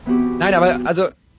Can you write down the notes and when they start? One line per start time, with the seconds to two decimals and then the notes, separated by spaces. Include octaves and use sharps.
0.06 E3 B3 C4 F#4 G4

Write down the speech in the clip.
nein, aber also